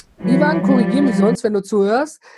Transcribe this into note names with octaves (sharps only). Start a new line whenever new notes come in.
E3 F#3
F3 G3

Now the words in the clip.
Ivan, korrigiere mich sonst, wenn du zuhörst.